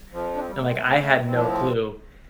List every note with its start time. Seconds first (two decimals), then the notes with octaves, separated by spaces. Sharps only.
0.11 F2 F3
0.35 D4
0.40 C4
0.49 G3
0.59 A3
0.66 C4
0.74 A3
0.81 C4
0.87 A3
0.94 C4
1.02 A3
1.27 A2 F3 C4
1.37 D4
1.47 C4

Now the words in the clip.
and like I had no clue,